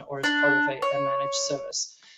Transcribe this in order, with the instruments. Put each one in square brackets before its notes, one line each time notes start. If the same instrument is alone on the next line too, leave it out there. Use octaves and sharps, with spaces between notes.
[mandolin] D4
C#5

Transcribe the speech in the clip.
or as part of a, a managed service.